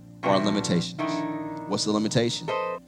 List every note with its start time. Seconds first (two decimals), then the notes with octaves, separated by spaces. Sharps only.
0.23 A2 C3 G3 B3 D4 F#4
0.99 D3 D#3 D#4 E4
2.48 A4 B4 C5 D#5